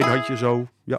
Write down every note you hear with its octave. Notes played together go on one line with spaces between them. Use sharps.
E4 G#4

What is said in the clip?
Eén handje zo. Ja.